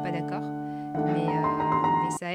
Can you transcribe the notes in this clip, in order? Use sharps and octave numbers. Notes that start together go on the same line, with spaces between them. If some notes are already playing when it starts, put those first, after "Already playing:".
Already playing: D3 A3 D4 F#5
D#3 A3 D4 F#5
A#5
C6
A#5
C6
A#5